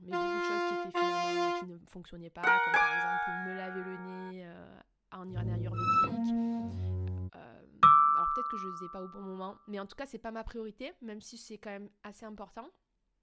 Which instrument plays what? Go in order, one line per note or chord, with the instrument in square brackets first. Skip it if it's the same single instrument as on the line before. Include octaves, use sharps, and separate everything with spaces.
[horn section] F4
F4
[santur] A#4 F#5
G#5 D6
[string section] A1
E6
A#3
F#2
[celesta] D6 E6